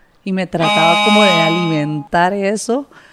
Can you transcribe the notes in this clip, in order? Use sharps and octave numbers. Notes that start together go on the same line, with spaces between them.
G#3 D#6